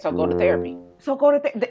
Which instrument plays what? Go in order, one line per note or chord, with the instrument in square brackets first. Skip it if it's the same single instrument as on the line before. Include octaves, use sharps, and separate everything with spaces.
[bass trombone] F2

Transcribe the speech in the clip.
So go to therapy. So go to therapy.